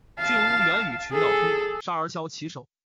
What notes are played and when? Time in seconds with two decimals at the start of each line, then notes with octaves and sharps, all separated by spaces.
0.19 F5 A5
1.12 G#4 A4